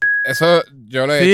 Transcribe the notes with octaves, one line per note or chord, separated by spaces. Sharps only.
G#6